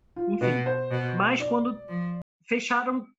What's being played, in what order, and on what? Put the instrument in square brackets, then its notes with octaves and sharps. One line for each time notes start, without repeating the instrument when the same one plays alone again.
[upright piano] F4
[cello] B2 [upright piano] B4
[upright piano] C5
[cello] B2
[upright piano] D5
[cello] F3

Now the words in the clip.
enfim. Mas quando fecharam,